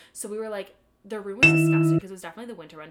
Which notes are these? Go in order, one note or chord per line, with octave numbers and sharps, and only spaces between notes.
D#3 E4 E7